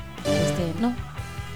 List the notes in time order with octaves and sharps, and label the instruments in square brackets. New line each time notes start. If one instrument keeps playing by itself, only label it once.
[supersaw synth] G2 D3 D5